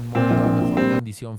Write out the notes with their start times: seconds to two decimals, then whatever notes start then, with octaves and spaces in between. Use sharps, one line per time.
0.15 A#2 C4
0.31 A#1
0.46 A#1
0.61 A#2
0.77 G3 C4